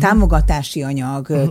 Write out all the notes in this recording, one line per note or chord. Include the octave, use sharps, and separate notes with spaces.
G1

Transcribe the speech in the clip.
támogatási anyag, uh-huh.